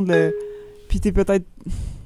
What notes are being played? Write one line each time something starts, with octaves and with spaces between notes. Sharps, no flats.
G#4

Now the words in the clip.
de. Puis t'es peut-être...